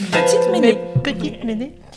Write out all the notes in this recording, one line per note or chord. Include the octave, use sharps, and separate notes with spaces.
F3 B4 F5 G#5 A5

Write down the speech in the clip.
Petite mais mais née. petite ménée.